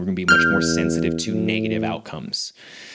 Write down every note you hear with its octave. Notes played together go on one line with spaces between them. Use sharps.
E2 F6 G6
A2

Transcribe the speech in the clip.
we're going to be much more sensitive to negative outcomes.